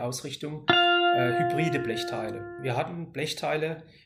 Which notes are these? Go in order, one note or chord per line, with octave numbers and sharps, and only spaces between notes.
F4 F5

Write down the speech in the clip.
Ausrichtung äh, hybride Blechteile. Wir hatten Blechteile